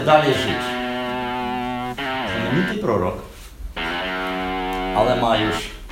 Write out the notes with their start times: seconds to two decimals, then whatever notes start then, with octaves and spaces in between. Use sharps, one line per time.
0.09 D#3
0.30 C3
0.48 C3
0.53 B2
1.98 C#3
2.06 C3
2.28 F#2
2.50 E2
3.77 E2
3.90 F2
4.02 F#2
5.34 E2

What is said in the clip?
dalej żyć. Znamienity prorok, ale ma już